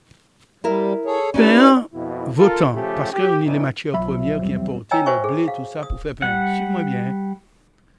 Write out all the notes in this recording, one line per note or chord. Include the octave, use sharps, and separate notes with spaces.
G3 E4 A#4 E5
G#4 A4 C#5
C#4 D#4 E4 G4 B4 D5
F2 B2 E4
F4 A4 A#4
C#3 F3 A3 C#4 G4
G4
F#2 A2 E3 A3 D4 D#4
B1 F3 F#3 E5 B5
E2 G3 C4
C#5 D#5 G5 G#5 A#5 E6
F#4 B4 C5 E5 G#5 C#6
G#4
F5
D#6
G3 F#5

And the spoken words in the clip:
Pain votant, parce qu'on a les matières premières qui importaient, le blé, tout ça, pour faire pain. Suivez-moi bien.